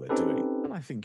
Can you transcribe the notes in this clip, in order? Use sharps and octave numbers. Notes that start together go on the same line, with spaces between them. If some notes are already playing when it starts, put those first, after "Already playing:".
C4 C#4 D#4 G4 A4 B4